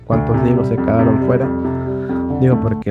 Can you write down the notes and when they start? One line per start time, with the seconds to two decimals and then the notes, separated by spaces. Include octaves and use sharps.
0.12 D2
0.34 C3
0.56 G3
0.78 F2
0.99 C3
1.21 G3
1.43 F2
1.64 C3
1.87 G3
2.09 F2
2.30 D3
2.52 A3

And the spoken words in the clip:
cuántos libros se quedaron fuera. Digo, porque